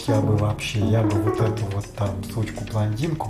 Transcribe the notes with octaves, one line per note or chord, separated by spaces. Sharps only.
C#4
D#2 C#3 E3 A3
A1 A2 F#3 A3
D#4
E4
F#4
A1 A2 F#3 A3 E4 G#4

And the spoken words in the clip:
я бы вообще, я бы вот эту вот там сучку-блондинку